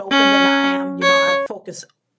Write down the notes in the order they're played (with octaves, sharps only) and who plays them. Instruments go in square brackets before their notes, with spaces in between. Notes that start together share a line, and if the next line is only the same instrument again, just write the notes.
[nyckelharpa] C#4
C#5